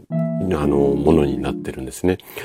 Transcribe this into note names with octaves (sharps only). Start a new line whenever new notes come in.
E3 A#3 E5
D3 F3 G#3 D4 F4